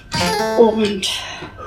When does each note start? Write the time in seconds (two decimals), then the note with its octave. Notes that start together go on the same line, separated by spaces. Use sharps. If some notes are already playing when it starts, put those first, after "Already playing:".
0.14 D#4
0.20 F3
0.26 A4
0.33 G#4
0.39 A3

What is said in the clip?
Und